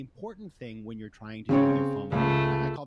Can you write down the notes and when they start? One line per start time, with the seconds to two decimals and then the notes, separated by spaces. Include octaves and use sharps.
1.49 C#3 C4 C#5
2.12 C#2 A3